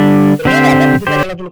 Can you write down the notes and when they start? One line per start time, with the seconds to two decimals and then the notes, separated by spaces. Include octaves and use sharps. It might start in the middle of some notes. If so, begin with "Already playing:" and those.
Already playing: D3 G3 D4
0.45 D3 C4 G4 C5
1.07 D3 G4 C5